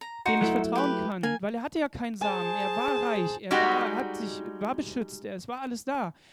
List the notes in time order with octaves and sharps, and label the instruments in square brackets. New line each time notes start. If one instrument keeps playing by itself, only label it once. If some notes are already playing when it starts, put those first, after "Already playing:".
[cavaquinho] A#5
D#4 F#4 C5
[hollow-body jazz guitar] F#3 A3 E4
[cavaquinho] G4 B4
[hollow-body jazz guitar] A#3 [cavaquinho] G#5
[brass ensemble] G#4 [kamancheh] C5 A5 [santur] G#5
[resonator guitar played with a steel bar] G3 G#3 D#4 F#4 G4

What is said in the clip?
dem ich vertrauen kann? Weil er hatte ja keinen Samen, er war reich, er war, hat sich, war beschützt, es war alles da.